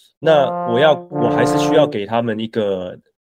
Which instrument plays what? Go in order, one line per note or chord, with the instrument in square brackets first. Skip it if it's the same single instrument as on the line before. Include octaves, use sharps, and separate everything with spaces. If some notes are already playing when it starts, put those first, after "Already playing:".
[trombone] F3
[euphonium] D3 [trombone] F3